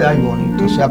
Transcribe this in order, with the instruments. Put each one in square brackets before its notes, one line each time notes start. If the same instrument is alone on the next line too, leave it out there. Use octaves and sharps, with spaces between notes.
[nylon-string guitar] F3 A#3 A#4
[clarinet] D4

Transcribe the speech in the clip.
de Ay Bonito. O sea,